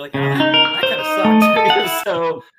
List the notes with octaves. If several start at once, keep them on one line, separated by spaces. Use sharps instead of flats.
C#3
D#4
A#4
F6
C5
D#4
A3
D#5
A4
F#5
E4